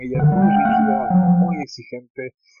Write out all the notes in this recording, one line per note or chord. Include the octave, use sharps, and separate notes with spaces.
D3
D#3 F#5
G3
G#3 G5
F5
A3 F#5
F#3
F3
F#3